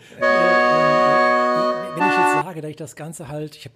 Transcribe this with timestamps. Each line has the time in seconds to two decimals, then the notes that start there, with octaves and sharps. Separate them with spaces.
0.22 B3 F#4 C#5 D#5
2.00 D4 F#4 A5